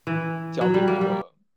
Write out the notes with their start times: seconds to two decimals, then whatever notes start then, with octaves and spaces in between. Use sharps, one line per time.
0.07 E3
0.61 F#3
0.74 G3
0.88 A#3
1.01 G3